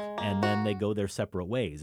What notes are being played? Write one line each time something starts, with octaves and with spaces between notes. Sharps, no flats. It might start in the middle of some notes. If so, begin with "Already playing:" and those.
Already playing: G#3
A#3
F#4